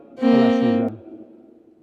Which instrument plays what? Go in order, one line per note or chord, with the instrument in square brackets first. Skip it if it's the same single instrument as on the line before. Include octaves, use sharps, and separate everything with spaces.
[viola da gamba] A#3 C4